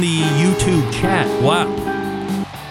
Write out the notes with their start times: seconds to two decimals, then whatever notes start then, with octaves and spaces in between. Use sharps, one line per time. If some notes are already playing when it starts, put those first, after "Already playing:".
0.17 G#3 C#4 E4 G4
0.61 A#2
1.03 G#3 C#4 E4 G4
1.44 G3
1.86 C#4 G4
2.28 G3